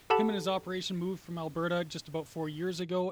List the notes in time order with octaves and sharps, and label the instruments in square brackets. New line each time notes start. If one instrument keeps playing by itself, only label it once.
[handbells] G4 A4 F#5 A5 B5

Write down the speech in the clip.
Him and his operation moved from Alberta just about four years ago